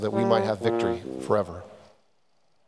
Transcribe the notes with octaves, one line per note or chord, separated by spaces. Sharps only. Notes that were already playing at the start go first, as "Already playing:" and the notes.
G3
A#2
C2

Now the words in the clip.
that we might have victory forever.